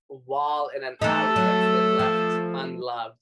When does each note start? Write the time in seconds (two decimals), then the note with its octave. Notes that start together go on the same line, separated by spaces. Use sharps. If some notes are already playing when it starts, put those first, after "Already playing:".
1.02 E3 A3 D#4 A4
1.36 F#3
1.99 F3